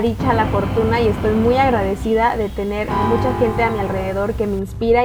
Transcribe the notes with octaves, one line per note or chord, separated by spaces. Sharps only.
G1 F2 G#2
G1 F3 G#3 G4 B5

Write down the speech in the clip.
dicha, la fortuna y estoy muy agradecida de tener mucha gente a mi alrededor que me inspira